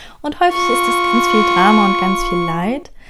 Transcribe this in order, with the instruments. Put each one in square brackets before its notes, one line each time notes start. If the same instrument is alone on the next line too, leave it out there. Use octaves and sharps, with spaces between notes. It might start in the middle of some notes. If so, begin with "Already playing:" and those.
[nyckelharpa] F4 C#6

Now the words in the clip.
Und häufig ist das ganz viel Drama und ganz viel Leid,